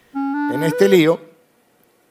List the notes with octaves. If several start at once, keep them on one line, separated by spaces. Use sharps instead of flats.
C#4
D4
D4
B4